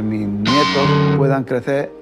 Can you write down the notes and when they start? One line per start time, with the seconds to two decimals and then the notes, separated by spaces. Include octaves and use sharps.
0.48 F#2 C6
0.85 D3 A4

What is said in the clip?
mis nietos puedan crecer